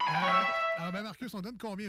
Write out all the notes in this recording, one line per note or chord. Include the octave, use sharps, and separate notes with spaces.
B5
G#5
G5
C#5
E5